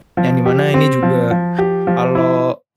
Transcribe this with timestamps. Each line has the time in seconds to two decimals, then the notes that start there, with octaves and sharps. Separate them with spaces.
0.17 F3
0.46 G4
0.74 C4
1.02 F3
1.31 F3
1.59 G4
1.87 F3
2.15 E4